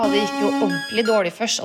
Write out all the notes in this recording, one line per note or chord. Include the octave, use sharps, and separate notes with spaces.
C#4
G#6
F6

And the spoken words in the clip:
Og det gikk jo ordentlig dårlig først.